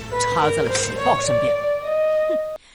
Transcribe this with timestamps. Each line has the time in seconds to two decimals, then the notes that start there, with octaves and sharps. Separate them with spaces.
0.12 B4
0.41 A#4
0.70 C5
0.99 C#5
1.27 D5
1.84 D#5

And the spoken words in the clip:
插在了雪豹身边。哼，